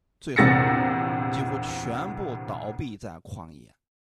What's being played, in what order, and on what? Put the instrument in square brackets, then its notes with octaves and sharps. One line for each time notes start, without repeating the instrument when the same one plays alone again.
[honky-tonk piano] A#1 E2 C3 A6 A#6 C#7